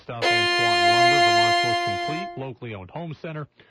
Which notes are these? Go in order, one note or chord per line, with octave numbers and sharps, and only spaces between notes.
F4 C6